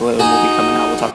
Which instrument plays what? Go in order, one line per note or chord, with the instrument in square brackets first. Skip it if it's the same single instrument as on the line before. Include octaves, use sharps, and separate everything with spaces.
[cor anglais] D#4 [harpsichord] F#4 G#4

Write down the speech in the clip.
Widow movie coming out. We'll talk